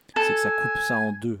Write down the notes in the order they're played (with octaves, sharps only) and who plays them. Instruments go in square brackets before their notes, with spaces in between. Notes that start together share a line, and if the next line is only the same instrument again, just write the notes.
[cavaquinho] A4 [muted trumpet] G#5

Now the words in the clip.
c'est que ça coupe ça en deux.